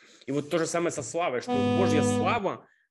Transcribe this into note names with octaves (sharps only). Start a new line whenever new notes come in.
G#1 B3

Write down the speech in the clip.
И вот то же самое со славой, что Божья слава,